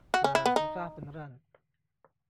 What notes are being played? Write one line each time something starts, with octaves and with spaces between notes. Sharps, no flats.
F#4
C#4
E4
B3
D#4